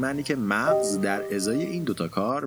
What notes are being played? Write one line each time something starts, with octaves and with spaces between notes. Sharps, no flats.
G4 D#5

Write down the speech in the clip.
معنی که مغز در ازای این دوتا کار